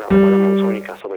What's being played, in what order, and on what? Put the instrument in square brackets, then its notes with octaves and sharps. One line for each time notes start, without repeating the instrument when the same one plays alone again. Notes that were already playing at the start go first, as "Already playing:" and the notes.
[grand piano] G3